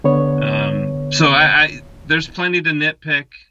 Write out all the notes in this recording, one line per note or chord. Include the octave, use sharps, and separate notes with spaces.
D3 B3 C#5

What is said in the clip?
Um, so I, I there's plenty to nitpick.